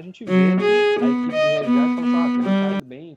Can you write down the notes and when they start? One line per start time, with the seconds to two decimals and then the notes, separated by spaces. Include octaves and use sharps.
0.28 F#3
0.61 G#4
1.00 B3
1.32 D#5
1.65 B3
2.02 B3
2.44 G3